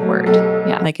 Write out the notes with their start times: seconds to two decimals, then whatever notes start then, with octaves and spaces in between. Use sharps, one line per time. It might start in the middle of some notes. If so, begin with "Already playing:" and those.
Already playing: B1 B2 F#3 A3
0.26 B1 A4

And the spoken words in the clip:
word. Yeah. like